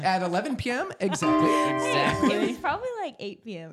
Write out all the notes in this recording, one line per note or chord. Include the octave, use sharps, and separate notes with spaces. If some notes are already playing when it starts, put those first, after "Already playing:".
D#4 G4 D5 E5 C6